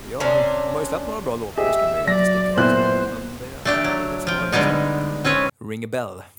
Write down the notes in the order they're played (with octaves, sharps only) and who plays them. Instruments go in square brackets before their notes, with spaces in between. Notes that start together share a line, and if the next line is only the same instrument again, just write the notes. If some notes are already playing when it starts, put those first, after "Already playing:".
[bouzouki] C3 C#4 D4 C5
[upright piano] G4 G#4 D#5 [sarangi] E5
[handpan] F#3 [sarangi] D5 [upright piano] A#6
[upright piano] A#2 E4 F#6 [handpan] B3 [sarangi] C5
[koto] A3 D4 G4
F#3
F3 G5
D3 G3 G#3 B3 D#4
C4 C#4 B4 C#5